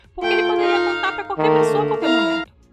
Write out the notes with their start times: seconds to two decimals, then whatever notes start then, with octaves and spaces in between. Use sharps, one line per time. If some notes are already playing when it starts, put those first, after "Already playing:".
0.21 A3 F4 G5
0.59 D#4 F5
1.38 D#3 A3 A#3
1.70 D3
2.03 E4 F5 A#5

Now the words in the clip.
Porque ele poderia contar pra qualquer pessoa a qualquer momento.